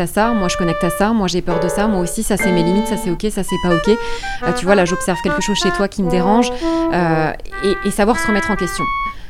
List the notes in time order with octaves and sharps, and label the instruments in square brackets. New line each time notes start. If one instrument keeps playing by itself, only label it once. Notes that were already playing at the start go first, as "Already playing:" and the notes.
[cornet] D5
[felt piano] G#4 A4 B4 C#5 D5
[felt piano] A3 A#3 [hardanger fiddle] A4 [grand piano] D5 G6 C7
[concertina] B5
D5
A#4
G5
B3
C#4
C5
A#5
D4
A#5
F4
[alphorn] B3
E4
E3
[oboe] G4
E4
G4
C#6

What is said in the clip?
à ça, moi, je connecte à ça, moi, j'ai peur de ça, moi aussi, ça, c'est mes limites, ça, c'est ok, ça, c'est pas ok. tu vois, là, j'observe quelque chose chez toi qui me dérange, et, et, savoir se remettre en question.